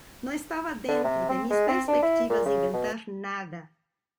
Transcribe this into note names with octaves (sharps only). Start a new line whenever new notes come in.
D3
C3
C4
G#3
C4
D4
E4
A#2
C#3
B2